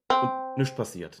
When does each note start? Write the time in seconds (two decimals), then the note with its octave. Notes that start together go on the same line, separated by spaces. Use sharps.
0.10 C4